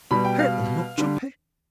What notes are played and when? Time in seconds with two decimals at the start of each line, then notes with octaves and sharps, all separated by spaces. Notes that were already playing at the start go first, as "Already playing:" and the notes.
0.11 B2 G3 B5
0.25 G5
0.39 F5
0.98 D3 G3